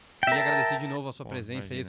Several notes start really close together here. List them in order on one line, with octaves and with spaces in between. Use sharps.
G5 E5 A#4 A5